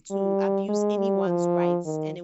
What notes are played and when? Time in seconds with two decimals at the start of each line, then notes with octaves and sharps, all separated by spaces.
0.11 G3
0.69 G#3
0.98 G3
1.27 F3
1.85 D#3